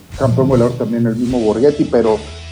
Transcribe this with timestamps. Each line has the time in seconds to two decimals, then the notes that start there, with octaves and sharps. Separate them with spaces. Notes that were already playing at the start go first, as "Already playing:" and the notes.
0.23 A#2
0.32 F3
0.41 D3
0.50 B2